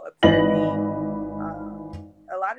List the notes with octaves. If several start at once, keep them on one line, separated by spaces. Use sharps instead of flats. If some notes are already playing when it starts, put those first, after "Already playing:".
G#1 E3 B4 D#5 A#6 F#7